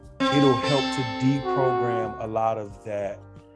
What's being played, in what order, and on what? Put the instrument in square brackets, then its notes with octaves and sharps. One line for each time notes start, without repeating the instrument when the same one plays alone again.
[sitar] C4
C4 A4
[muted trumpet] F#4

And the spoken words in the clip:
it'll help to deprogram a lot of that